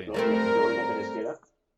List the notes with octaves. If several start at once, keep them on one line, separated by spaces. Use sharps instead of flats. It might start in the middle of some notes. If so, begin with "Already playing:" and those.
G3 A3 C4 A#4